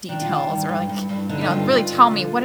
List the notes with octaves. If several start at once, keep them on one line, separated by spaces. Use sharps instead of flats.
D#3 D4
F4
D#3
G2
G2
G2
G2
D3 D#4
D#4
G2 F4
G2
D3
D3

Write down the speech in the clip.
details, or like, you know, really tell me what